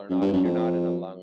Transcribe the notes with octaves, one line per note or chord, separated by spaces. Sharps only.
F#2
G2
F#2
F2